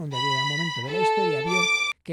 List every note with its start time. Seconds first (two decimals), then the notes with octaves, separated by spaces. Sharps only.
0.13 B5
0.88 A4
1.49 D6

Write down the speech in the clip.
un determinado momento de la historia vio que